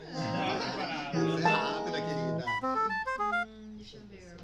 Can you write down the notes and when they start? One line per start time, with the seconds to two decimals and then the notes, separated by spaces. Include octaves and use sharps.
0.12 C4 D#4
1.13 E3 D#4 E4 G4 G#4 C#5
1.45 G#3 A#4 A5
2.47 B5
2.63 C4
2.75 A4
2.89 A5
3.06 C5
3.19 G#4
3.32 F5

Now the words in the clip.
preparada. Você é rápida, querida. Hum, deixa eu ver.